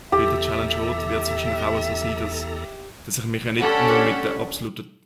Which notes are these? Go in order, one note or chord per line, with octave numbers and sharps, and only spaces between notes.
E2 G4 A4 E5 A#5
C#4 D4 G4 A4 F#5 B5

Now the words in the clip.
bei der Challenge Rot wird es wahrscheinlich auch so sein, dass, dass ich mich ja nicht nur mit der absoluten,